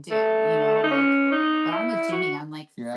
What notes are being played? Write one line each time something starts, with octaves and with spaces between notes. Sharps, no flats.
A3
D#4
C#4
D#4
E4
E4
F#4